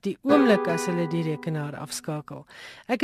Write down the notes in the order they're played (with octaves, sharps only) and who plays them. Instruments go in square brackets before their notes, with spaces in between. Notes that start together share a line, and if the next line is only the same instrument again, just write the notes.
[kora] B3 G4 G#4 B4
B4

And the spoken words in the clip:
die oomblik as hulle die rekenaar afskakel. Ek